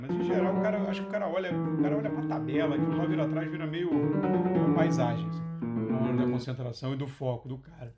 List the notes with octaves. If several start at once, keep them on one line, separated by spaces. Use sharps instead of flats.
F3
F3
F#3
G3
F#3
G3
E3
D#3
D3
D#3
D3
D#3
E3
D#3
D3
D#3
G3
F#3
F3
F#3
E3
D3
E3
A#2
A2
A#2
B2
B2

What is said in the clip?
Mas em geral, o cara, acho que o cara olha, o cara olha pra tabela, aquilo lá vira atrás, vira meio uma paisagem, assim, na hora da concentração e do foco do cara.